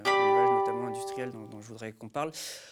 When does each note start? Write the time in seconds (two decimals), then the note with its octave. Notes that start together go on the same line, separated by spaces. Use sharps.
0.05 G4 D5 B5